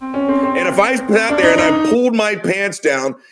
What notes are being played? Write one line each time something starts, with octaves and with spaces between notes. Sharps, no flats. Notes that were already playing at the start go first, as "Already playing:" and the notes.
Already playing: C4
C#4
C4
C4
D4
D#4
D#4